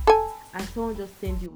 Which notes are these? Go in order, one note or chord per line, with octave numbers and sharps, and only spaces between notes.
A4 G#5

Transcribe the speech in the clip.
and someone just send you